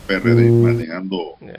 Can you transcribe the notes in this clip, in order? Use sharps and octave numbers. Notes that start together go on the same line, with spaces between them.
A#2